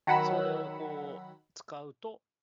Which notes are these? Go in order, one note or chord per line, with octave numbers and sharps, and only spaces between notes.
D#3 F#3 F#5 B5 E6